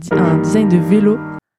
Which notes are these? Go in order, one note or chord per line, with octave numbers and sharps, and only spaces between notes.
G2 D#3 G3 A#3 A#4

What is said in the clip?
un, design de vélo